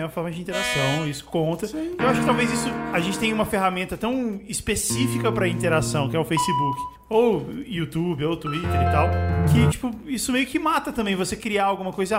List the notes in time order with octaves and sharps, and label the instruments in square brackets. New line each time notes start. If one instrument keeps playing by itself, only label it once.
[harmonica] B3 [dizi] D#5
[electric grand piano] C#2 D#3 A#3
[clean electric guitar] A#2
B5
[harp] E6
F2
C5
C5
A1
D3
D2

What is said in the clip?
é uma forma de interação Então isso conta. E eu acho que talvez isso a gente tem uma ferramenta tão específica para interação, que é o Facebook, ou YouTube, ou Twitter e tal. Que, tipo, isso meio que mata também você criar alguma coisa.